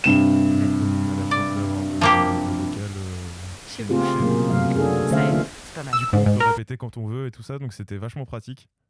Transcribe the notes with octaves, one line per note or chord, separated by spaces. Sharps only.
G2 C3 E7
D5
F3 A#3 G4
C#3 A3 C4 F4 G4 G#4
C3 F#3 A#3 C#4 G#4
C3 F#3 A3 F5
D4 F#4 G#4 A4
D3 A3 C#4 C5 E5 F5
A#3 D#4 F4
E6
G#2
G#2
A#4